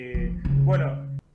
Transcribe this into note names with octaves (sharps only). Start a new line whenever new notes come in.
F3
C#3